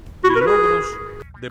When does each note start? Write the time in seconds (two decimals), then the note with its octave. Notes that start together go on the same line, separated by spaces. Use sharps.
0.24 F#4
0.30 E4
0.35 A#4
0.41 B4
0.47 G#4